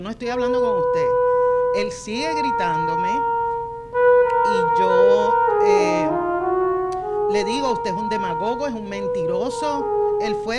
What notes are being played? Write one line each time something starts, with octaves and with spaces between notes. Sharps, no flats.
B4
A#4
B4
A#4
A#4
B4
A#4
G#4
D#4
F4
F#4
G#4
A#4
B4
A#4
G#4
G#4